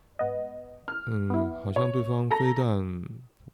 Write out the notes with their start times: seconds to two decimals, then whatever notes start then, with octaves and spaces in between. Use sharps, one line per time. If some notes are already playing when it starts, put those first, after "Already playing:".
0.19 G#2 B3 D#5
0.88 F6
1.30 B3 E4
1.76 C#5 C#6
2.31 A4 A#5 A#6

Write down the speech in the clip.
嗯，好像对方非但，